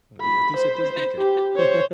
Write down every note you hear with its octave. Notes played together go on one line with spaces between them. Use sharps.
B5
C5
G4
C5 C#5